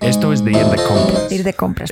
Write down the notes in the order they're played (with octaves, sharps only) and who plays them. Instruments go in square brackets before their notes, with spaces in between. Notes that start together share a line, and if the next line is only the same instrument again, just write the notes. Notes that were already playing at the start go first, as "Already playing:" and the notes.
[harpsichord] G#2 G#3
D#2 A#2 A3 C4 D#4 E4
F4 A4 C5 D#5
C3 E3 F#3 G#3 B3 C#4
D#4 C5